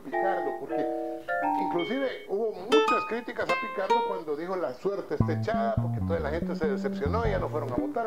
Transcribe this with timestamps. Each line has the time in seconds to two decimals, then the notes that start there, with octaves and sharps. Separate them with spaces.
0.12 F4 A4 E5 G5 G#5 A#6
0.69 E4 A#4 D5 D#5 F#5
1.28 C5 D5 F5 F6 A6
1.42 D4 G5 A5 A#5
1.77 G#4 C#7 G7
2.72 A4
2.88 D#6
3.49 C5
3.90 A#4
5.20 A2
5.54 G#3
5.77 A#2
6.01 F#2
6.19 D2
6.42 F#3
6.63 G3
7.05 F2
7.24 F#1
7.39 A#2
7.78 D4